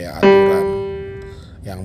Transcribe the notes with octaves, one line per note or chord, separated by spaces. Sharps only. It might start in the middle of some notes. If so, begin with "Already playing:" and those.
G3